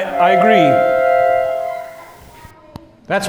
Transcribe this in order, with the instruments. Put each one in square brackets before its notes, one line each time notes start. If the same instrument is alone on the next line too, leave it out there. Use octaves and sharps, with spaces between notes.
[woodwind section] C5 E5 F5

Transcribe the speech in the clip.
I agree. That's